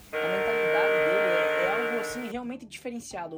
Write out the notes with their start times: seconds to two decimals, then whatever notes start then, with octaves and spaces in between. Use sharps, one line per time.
0.13 D3 D#3 F#3 A#4 D#5